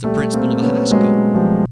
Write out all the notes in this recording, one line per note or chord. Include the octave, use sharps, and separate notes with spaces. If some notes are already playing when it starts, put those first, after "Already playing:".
G3 A3
A#3 C4
B3 C#4
F#3 G#3
F3 G3